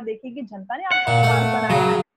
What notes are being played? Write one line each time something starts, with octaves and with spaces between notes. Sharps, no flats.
F#5
A#2
A3
C#3 F#3